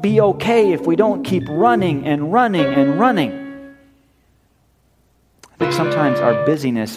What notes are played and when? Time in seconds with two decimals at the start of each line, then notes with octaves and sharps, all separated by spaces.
0.09 C#3
0.30 A4
0.44 A5
0.62 C#4
0.76 B4
0.87 C4
1.00 B3
1.16 C#4
1.27 A#2
1.41 A6
1.55 F4
1.80 C3
2.58 C#4 C#5
5.61 C#3 G#3 F4 B4 E6
5.85 D5